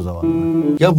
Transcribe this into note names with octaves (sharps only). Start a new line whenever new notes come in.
E3
E3
D3